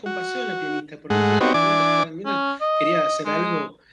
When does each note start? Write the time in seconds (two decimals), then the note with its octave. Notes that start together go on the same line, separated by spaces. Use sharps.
0.06 F#4
1.10 G#2 G#3 A3 F#5
1.41 B3 C4 D#4 F#4 G4 C#5
1.54 E3 D4 D5 G#5 D6
2.26 C#4
2.61 D#5
3.26 G#3